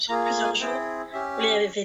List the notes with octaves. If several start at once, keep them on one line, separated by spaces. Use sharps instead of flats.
A#3 F4 G#4 A#5
A#5
G#5
C4 E4 G#4 G5
C#4 G4 E5
C#5